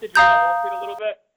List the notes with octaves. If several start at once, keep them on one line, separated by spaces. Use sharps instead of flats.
F5 A#5 D#6 G6